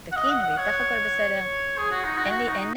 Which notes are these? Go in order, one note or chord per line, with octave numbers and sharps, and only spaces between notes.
F#5
D#5
F#5
F#5
C#5
G#4
F#4
D#4
F#4
F#4
D#4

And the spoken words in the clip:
תקין, ואיתך הכל בסדר. אין לי, אין...